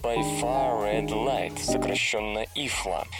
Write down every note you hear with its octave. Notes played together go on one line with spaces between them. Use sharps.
D#3 G#3 D4 G5 B5
F5 G#5
D#3 G#3 D4
B2 G3 D4 D#5 G5